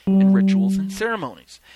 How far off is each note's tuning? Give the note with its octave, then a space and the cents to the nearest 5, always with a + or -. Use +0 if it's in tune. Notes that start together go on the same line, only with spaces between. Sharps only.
G3 -25